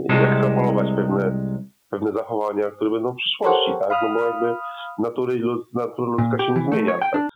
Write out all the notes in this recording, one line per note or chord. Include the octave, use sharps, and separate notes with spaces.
C2 C3 G#3 A4
G4 A4 A#4 C5 C#5 F#5
F5 B5 D#6 F6
A#2
G4
E3
A3
C#5
G5
D4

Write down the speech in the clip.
ekstrapolować pewne, pewne zachowania, które będą w przyszłości, tak? No bo jakby natury, natura ludzka się nie zmienia, tak?